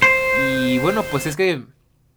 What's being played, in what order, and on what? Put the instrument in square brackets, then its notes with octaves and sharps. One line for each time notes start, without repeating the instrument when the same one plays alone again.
[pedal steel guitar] C5